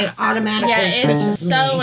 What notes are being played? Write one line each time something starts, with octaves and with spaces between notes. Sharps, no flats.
A6
A#5
A#6
D3
G#3